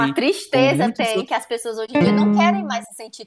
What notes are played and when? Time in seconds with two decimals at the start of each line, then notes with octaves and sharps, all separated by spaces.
1.95 D4
2.01 F3
2.06 G#3